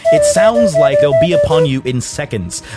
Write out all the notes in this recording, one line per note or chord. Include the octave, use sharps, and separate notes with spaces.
E5
D5
E5
D5
E5
D5
E5
D5
B4